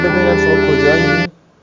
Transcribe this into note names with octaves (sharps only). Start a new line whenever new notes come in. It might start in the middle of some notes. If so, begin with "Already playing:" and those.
Already playing: E2 C4 D4
G3
E4
F3